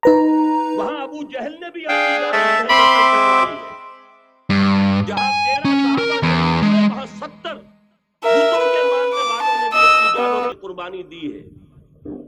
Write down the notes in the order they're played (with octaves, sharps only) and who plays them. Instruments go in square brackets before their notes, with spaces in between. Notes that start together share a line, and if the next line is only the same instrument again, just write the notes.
[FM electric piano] D#4 B4 A#5
[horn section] D4 G#4 [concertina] F5 G5
[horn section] G#3 A3 [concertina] E5 A5
[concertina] C4 E5 D6 [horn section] B5 C6
[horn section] G#3
[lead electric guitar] G2
G#5
C#4
A#4
E2
G#3
[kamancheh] A#4 E5
B4
D6
A5
D#5 E6
B3